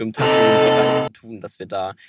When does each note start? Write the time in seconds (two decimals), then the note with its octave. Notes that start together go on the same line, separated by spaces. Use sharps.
0.20 C3 D#4 A4